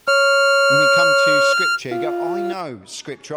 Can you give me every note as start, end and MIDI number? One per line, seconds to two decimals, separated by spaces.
0.08 1.52 73
0.08 1.75 89
1.91 2.53 65